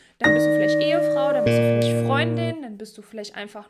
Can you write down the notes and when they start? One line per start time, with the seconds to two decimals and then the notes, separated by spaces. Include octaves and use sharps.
0.24 D#3 D5 A#6
1.46 A#2